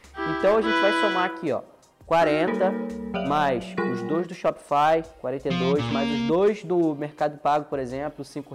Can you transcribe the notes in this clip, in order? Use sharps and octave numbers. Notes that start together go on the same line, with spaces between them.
E4 G4
E4 B4
D#4 F#4 F6 A#6
G3 A#3 A4 A#4 C#5
F#3 C#5 D5 E5 F5 F#7
F#3 G3 F4 A#4 C#6 A#6
F3
A#2
A#3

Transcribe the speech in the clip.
Então, a gente vai somar aqui, ó, 40 mais os dois do Shopify, 42, mais os dois do Mercado Pago, por exemplo, 5